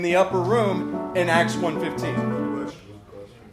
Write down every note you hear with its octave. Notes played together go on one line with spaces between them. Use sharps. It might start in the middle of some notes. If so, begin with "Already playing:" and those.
F#3 E5
B2
A3
D4
F#3 E5
B2
A3
D4
F#3 B4
B2
D5
A3
B4
D4